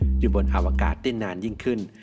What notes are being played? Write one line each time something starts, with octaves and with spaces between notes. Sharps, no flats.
C2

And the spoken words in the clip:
อยู่บนอวกาศได้นานยิ่งขึ้น